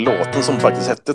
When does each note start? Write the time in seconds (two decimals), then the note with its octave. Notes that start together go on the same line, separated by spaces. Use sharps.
0.05 B2 A4
0.33 B2
0.59 F#3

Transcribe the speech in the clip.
låten som faktiskt hette